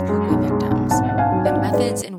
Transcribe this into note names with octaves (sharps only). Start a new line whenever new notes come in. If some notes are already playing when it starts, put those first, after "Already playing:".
Already playing: F#2
G#3
B1
G#3
B1
G#1 F#5 A5
G#1 F#5
F5 G#5
F#3
D5 F#5
G#1
G#3 B4 D5